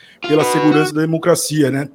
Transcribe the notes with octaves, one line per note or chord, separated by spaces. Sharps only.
F4
F#4 B4
F#4